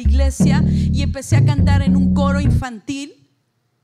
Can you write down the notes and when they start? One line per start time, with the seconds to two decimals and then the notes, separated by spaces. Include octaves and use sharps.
0.05 C#2
0.40 E1 D3 F#3 A3
1.32 A2 C#3
1.58 G1 C2 F#2 F3
1.87 E1 F#3
2.45 F1 D2 A#2